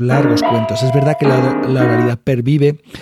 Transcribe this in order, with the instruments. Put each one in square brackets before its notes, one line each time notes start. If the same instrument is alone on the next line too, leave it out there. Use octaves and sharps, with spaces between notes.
[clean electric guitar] A#3 D4 D#4
E5 F5 A#5 B5
D#3 A#3 C4 D4 G4 G#4
D#4 F#4